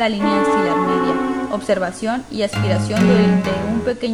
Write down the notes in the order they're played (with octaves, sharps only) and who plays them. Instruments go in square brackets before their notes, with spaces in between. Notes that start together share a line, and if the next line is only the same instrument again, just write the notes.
[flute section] C#4 A4 C#6 [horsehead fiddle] D4
[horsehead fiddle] C4 F#4
[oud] G#2 F5
F#3 G#3
E2